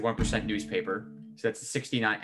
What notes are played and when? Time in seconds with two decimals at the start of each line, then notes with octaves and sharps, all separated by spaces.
0.19 D3 A3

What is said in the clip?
1% newspaper. So that's 69.